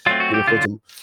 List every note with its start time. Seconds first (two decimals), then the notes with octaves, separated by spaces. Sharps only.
0.06 F#3 A3 C4 F4
0.20 F#4
0.34 G4
0.47 D3 F#3 F4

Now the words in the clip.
переходим